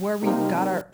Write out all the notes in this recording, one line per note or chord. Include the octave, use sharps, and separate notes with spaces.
C3 G3 A#3 D#4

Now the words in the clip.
where we got our